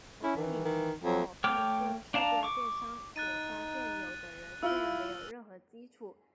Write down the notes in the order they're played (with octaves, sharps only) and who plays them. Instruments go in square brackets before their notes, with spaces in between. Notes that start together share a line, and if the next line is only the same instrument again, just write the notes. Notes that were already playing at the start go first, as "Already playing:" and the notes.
[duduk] C#4 [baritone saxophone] E4
[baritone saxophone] D#3 [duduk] E3
[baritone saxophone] D#3
[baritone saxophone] F2 [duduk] F#3
[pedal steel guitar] A3 C#5 G5 D6 F6
D4 F5 A5 A#5
C#6 D6
[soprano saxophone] D#4 [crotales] F#6 A6 D#7
[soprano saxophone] E4 [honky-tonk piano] F4 [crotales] E6 F6